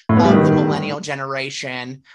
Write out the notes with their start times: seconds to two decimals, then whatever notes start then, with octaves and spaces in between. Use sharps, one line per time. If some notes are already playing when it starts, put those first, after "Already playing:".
0.09 A2
0.17 B3
0.25 G3
0.33 D#3